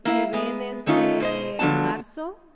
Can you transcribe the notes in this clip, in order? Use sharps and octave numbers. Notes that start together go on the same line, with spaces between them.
A#3 E4 F5
G#3 B3
D#3 A3 C#4 D#4 F4
B2 C5 D#5
D3 F3 F#3 B3 A5